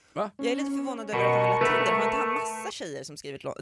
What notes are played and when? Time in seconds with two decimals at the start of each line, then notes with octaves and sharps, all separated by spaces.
0.39 C#4
1.14 B2 A#4 C#6
1.61 A3 B4